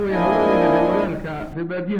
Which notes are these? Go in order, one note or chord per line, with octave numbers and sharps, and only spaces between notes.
F3 A#3 D4 E4 D#5 G#5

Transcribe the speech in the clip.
weeye haweeneyda ree magaalka reebaadiya